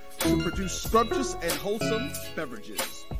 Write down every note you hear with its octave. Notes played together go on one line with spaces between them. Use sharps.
D#2 E3 E4 C7
F6
F4 F#4
F2 C#3 E5 F#6 D7 D#7